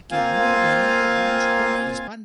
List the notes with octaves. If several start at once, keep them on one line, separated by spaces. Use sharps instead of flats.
A#3 C4 F4 F5 G#5